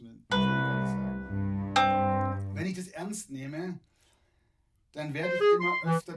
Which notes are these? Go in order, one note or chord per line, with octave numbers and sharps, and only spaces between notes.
C2 B4
G2
C4
C5
G#4
C6
E3